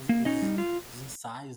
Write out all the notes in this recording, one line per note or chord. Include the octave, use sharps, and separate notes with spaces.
A#3
C#4 D#4 D#5
G3
F4